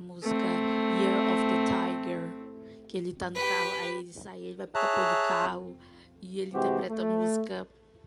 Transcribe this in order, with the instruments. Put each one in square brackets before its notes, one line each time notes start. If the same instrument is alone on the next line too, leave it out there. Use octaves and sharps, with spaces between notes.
[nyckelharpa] A3 C4
[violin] G4 B4
[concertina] G#4 C#5 E5 A5 A#5 F#6
[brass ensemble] C3 E3 G#3 C4 F#4 G4
A3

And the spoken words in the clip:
música Year of the Tiger que ele tá no carro, aí ele sai, ele vai pro capô do carro e ele interpreta a música.